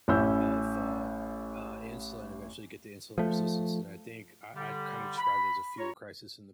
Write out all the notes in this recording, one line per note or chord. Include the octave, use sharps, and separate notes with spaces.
A1 C#4 E4 E6 G6
F3 A3
D3 G3
B5
F4 C#5 A#5 C#6